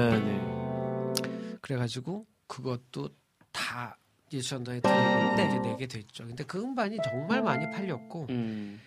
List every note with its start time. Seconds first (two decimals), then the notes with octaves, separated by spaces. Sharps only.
0.12 C3 F#3 A3 B3
4.84 G3 A#3 C4 D4 C5 A#5
6.99 E5
7.31 A3
7.50 F5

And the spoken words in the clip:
네, 네. 그래가지고 그것도 다 예수전도에 드리고 음, 음, 네. 이제 내게 됐죠. 근데 그 음반이 정말 많이 팔렸고 음.